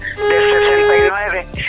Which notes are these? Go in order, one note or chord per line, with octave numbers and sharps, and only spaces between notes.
G#4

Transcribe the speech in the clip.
Del 69.